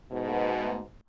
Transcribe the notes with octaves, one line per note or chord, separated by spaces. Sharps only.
G#2 B2